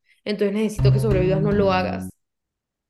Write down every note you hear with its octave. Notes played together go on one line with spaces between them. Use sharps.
C3
D#3
F#2